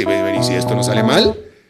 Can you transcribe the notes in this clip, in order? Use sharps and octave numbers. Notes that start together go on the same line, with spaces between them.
E4
B2
B2
A3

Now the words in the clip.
Y si esto no sale mal,